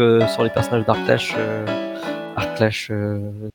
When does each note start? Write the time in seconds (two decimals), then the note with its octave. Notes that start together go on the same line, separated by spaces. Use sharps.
0.21 G3 C#4 E5
0.40 D5
0.57 G3 C#4 C#5
0.93 F#3 C#4 F#4
1.06 G4
1.18 F#4
1.30 E3 B3 D4
1.67 G3 C#4 E4
2.03 E3 A3 D4
2.40 E3 B3 D4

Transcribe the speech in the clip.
euh, sur les personnages d'Arc Clash, euh, Arc Clash euh,